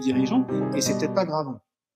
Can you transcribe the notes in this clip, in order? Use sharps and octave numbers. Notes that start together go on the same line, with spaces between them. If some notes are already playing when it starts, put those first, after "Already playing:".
Already playing: G#4
B2 G3
C3 D#3 G3 G4
G#4
C5
B2 G3 D#5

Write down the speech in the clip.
dirigeants et c'est peut-être pas grave.